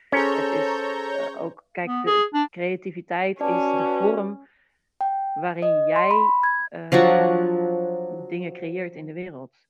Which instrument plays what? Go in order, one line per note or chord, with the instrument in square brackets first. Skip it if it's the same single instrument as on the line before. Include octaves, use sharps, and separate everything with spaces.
[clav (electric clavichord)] C#4 [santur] G#4 C5 [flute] A4 [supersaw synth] C#5 A#5 G6
[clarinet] B3
G#4
D4
[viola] C#4 [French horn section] F#4 B4 [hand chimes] D5 [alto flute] A5
[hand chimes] G5
D#5
C6
B5
G#6
[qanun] F3 F#3 D4 F#4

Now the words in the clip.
Het is ook, kijk, de creativiteit is de vorm waarin jij uh, dingen creëert in de wereld.